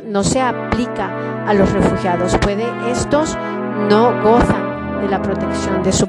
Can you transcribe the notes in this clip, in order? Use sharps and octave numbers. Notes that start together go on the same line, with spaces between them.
B2 A3 D4
D4
E4
B2 G#3 F4
E4
D4
E2 C3 G#3
E4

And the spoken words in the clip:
no se aplica a los refugiados, puede estos no gozan de la protección de su